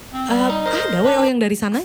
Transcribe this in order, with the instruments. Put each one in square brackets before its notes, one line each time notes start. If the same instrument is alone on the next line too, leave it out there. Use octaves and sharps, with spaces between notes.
[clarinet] C4
G3
[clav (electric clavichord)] D#4
[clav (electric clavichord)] A#4 D#5 [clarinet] C5
[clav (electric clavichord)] D4 [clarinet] B4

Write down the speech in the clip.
Eh, ada WO yang dari sananya.